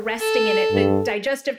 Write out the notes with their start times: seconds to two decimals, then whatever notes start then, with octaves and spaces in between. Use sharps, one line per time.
0.20 A4
0.72 G2